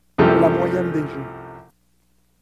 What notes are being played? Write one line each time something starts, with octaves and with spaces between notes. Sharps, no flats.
C2 F#2 F3 A3 G4 A4